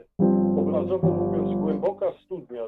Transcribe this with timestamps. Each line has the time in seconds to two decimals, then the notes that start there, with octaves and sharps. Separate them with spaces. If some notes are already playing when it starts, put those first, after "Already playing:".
0.19 G1 G2 F3 C4
1.03 G1 G2 F3